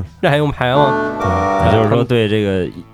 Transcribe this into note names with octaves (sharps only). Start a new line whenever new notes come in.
B2 A3 D4
G2 F#4 A#4 D6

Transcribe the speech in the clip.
这还用排吗？对，那就是说对这个